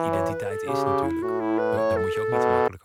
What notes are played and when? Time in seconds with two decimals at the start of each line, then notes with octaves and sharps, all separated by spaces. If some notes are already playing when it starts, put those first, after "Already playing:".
Already playing: E3
0.12 C#5
0.31 B4
0.45 B4
0.50 A4
0.67 C#3 G4
0.85 G4
1.04 E4
1.22 A2 F#4
1.40 E4
1.59 B4
1.78 C#5
1.96 A4
2.15 A4
2.32 B2